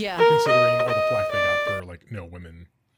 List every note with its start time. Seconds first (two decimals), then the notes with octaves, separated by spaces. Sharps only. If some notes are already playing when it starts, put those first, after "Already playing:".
0.18 A#4
0.48 D#5
0.88 D#5
1.31 D5